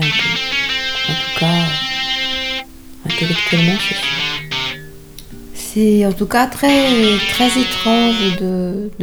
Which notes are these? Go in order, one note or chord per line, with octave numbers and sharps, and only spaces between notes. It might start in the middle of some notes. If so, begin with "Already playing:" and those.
A3
A3
A#3
C4
C#4
C4
A#3
A3
G#3
A#3
A3
G3
C#3
D3
C3
E3
F3
G3
G3
F#3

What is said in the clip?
un peu. En tout cas, intellectuellement, c'est sûr. C'est en tout cas très, très étrange de,